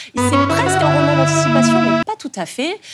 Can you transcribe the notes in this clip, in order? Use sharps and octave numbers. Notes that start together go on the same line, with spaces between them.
G2 B3
C#4
D3 E4
F#4
D3 E4
D3
A#3
A#3